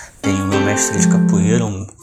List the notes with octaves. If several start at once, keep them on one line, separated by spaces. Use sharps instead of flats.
C#4
A3 C4 G4
F3 G#3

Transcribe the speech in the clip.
tenho meu mestre de capoeira, um,